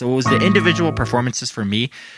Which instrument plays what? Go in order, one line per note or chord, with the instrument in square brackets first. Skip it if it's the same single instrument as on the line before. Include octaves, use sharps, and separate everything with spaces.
[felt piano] A1 C#6 D#6 A#6